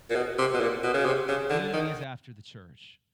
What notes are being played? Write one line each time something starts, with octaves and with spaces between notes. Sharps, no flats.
A#2
B2
C3
B2
A#2
B2
C#3
C3
C#3
D3
D#3